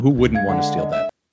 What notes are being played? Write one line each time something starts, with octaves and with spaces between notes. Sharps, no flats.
C#2
G#3 F5 G#6
D3 F#5
D#5
E5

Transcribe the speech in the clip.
who wouldn't want to steal that